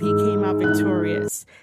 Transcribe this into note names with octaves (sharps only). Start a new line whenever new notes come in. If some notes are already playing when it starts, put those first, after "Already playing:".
Already playing: G#2 E3 G#3 E6
G#2 E3 G#3 F#6